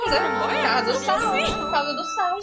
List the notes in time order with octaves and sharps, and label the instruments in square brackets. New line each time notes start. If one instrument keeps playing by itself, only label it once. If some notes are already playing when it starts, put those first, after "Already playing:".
[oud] G2 [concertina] A4 A#4
[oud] D#2 G3 A3 [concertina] E6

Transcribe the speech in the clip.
você não boia? Por causa do Assim? sal, por causa do sal,